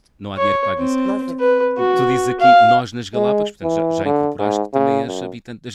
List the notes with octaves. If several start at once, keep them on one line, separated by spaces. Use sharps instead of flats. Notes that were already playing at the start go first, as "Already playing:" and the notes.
C#5
C4
B4
F#4
F5
G#3
E3
D3
G#2
C#3
F#2